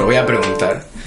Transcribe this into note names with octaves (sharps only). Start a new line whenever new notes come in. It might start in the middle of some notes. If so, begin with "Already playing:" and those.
Already playing: D3 F3 A3 C5 D5
E5
C5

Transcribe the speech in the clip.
lo voy a preguntar.